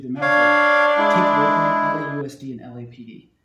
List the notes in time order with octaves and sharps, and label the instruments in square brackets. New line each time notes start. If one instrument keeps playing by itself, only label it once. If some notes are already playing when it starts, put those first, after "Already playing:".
[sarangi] D4 [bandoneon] C#5 F5
[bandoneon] G#3 E4